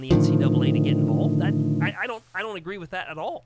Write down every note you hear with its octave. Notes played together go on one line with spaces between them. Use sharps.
A2 D3 D#3 F3